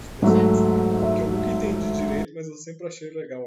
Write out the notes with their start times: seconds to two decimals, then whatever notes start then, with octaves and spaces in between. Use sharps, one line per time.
0.22 G#2 F#3 A3 E5
1.03 E5